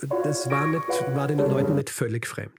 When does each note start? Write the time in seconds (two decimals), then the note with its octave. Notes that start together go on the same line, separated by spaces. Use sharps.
0.10 F4 F#4 C#5 D5
0.50 C#6 G#6 A#6 D7
0.88 F4 B4 C#5 F#5
1.38 G3 G#3 C#4 G#4 A4
1.56 G2 C#3 G4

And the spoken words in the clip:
das war nicht, war den Leuten nicht völlig fremd.